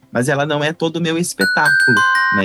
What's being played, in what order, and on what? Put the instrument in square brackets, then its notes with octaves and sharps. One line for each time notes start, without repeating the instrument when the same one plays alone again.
[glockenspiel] F#6
G6
G6
C6
A#6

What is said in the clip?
mas ela não é todo o meu espetáculo. Né?